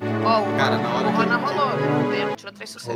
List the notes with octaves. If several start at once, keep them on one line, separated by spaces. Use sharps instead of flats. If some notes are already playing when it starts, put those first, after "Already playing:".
Already playing: A2 G#3 D4 F#4
A2 C#3 F#3 A3 D4 F#4
G#3 C#4 G#4 B4
B2 D3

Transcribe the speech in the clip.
Ó, o, Cara, na hora o que- Ronan rolou, ele tirou três sucessos.